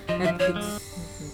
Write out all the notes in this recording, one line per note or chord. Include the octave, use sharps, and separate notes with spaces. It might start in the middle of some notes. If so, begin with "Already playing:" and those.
F3 D#5
F3 E5
F3 C#5
G#3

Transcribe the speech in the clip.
Netflix.